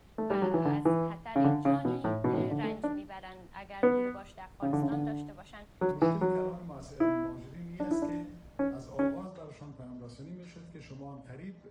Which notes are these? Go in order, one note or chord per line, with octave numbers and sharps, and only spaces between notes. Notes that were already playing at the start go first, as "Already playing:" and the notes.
A3
G3
F#3
E3
D3
E3
C#3
D3
C#3
B2
A2
B2
A2
B2
D3
A3
D4
B3
C#3
D3
C#3
D3
F#3
E3
F#3
E4
D4
E4
D4
C#4
C#4